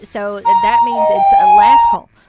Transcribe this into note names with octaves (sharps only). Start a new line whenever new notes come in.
A#5
G5
D#5
G5
G#5
A#5